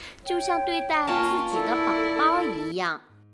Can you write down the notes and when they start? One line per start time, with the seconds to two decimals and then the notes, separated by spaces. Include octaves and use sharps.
0.24 C#5 G5
1.07 A#3 C#4 F4 A5 C#6
1.53 E4 A4 D5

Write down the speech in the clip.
就像对待自己的宝宝一样。